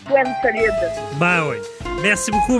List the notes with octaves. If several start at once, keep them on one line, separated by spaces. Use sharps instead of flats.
C3
G5
E5
G#4
G#4
A#4
F4
C5
G#5